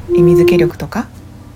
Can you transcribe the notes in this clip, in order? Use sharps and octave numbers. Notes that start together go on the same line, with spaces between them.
F4